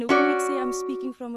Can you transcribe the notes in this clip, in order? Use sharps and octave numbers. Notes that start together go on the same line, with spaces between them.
C#4 F#4 D5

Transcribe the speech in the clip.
hoekom ek sê I'm speaking from